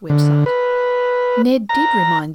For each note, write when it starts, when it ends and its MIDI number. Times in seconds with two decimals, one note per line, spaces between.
0.10 0.44 50
0.46 1.42 71
1.69 2.19 82